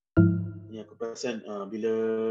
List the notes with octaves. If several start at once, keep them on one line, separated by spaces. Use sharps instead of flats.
G#2 F3 E4 F6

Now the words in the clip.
yang aku perasan uh, bila